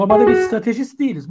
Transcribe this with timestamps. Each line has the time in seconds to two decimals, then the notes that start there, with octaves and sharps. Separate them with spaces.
0.10 G#4
0.27 F#4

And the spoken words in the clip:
Normalde bir stratejist değiliz.